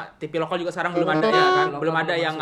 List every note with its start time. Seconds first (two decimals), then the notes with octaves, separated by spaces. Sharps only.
0.94 F3
1.04 F#3
1.13 D#3
1.23 A3
1.32 F#4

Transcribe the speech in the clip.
TV lokal juga sekarang belum ada ya, Iya, kan, belum ada yang masuk.